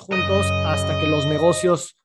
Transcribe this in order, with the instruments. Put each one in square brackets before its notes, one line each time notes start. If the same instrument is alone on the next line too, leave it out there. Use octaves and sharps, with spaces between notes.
[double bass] F#2 C#3 [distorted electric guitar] D#5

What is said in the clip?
juntos hasta que los negocios